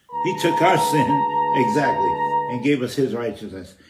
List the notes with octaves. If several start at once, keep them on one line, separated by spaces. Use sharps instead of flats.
D2 G#3 B4 A5 A#5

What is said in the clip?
He took our sin, exactly, and gave us his righteousness.